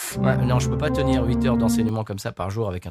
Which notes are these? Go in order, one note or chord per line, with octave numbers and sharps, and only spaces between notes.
D2 C3 G3
A3
D2 C3 C4
A#3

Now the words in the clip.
ouais, non, je peux pas tenir 8 heures d'enseignement comme ça par jour avec un